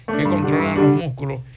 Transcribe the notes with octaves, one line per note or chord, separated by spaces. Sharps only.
A3
D4
G2
D3 G3 D4
G2
D3 G3 D4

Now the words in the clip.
que controlan los músculos